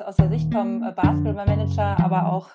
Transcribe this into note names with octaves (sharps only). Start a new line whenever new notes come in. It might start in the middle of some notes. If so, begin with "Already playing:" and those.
D#1 D#3
A#3
F2 D3 D4
F#2 C#3
E3 F#3